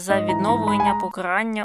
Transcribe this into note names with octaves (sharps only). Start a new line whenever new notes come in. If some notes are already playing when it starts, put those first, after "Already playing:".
G#2 D#5
E3 A#5
G#2 A#5
G#3 B5
G#5
A#5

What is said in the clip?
за відновлення покарання